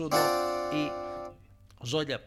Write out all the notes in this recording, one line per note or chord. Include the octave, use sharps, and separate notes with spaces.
C4 D4 F4 F#5 G5 A5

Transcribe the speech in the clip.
1 y Zoya